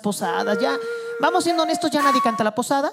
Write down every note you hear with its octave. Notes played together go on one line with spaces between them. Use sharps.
A#4
F5
C#6